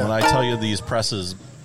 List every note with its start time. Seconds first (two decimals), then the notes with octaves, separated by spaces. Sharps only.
0.21 D#4 A#4 A5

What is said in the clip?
when I tell you these presses